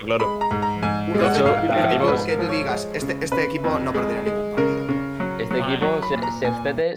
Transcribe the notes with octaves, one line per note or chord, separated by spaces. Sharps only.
G#3 B5
A#5
G#2
A#5
G#2 G#5
G#3
F#5
G#2 F5
F3
G#2 B4
A#4
F3
C#5
G#3
C#3
C#3 B4
F2
G#3
G#3
C#3 A#4
C#3
F#3
F#3
F#3 C#5
B5
A#2
A#5
A#2 G#5